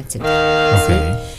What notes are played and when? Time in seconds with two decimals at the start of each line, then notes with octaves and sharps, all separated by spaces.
0.21 D#3 F5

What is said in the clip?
etcétera. ok. ¿sí?